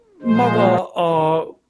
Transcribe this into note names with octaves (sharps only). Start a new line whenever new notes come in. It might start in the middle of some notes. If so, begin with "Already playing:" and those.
A#2 F3 G#3 C5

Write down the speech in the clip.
maga a